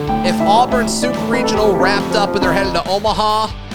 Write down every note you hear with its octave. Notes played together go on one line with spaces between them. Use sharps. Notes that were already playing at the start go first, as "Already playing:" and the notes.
Already playing: D3
A2 G5
A2
E3 E5
A1
A2 E5
A1
E3 D5
A2
F2 B4
A4
F2
G4
F3
G4
F2
F2
F3
F3
F2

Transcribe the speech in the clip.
if Auburn Super Regional wrapped up and they're headed to Omaha,